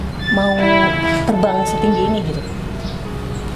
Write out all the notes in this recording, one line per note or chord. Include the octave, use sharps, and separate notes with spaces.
A6
E4
A4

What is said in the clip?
mau terbang setinggi ini gitu?